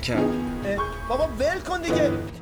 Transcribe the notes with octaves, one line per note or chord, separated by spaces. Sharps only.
D#3 F3 B3 D#4 G#4
G#4 C#6 G6
G1 D3 E3 F4 B4 D#5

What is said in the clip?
کرد. بابا ول کن دیگه.